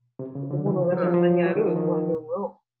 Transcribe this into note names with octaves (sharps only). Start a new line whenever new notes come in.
C3
C#3
D3
E3
F3
F#3
F3
F3
F#3
D#3
F3
D#3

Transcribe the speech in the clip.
結構物語ったにあるワンルームの